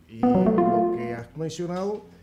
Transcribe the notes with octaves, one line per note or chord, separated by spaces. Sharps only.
B3
F#3
A3
F4